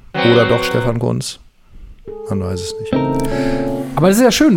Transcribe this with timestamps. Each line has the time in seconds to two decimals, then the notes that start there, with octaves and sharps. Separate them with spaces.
0.14 F#3 B3 C4
2.08 G#4 A4
2.93 A1 C#3 A3 C4 D#4 A#4
3.32 A#2 A#3 C4 C#4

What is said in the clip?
Oder doch Stefan Kunz. Man weiß es nicht. Aber das ist ja schön.